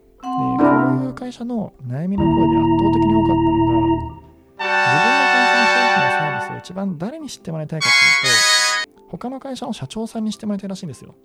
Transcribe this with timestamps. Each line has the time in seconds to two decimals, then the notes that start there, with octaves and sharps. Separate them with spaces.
0.23 C4 F#5 C6
0.59 C3 D4 E4 A#4
2.18 D#1 D#3 A#3 E4 A#5
4.60 G3 F#4 F#5 G5 A5
7.82 B4 F5 G#5 C6 C#6
8.25 F#4 G#4 B4 C#5 D#5